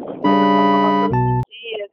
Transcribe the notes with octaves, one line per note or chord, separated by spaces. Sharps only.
C#3 G3 D4 B5
B1 B2 A5